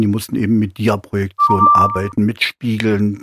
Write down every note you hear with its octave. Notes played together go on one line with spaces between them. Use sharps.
D6
A#5
D6